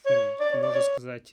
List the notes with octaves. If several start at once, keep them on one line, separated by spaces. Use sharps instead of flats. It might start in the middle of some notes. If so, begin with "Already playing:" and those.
C#5
D5
C#5
D5
C#5